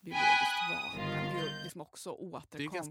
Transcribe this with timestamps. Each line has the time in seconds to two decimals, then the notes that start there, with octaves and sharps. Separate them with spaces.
0.13 G5 G#5 B5 D#6 F#6
0.54 D#6
0.92 G1 D#3 F4
1.38 G6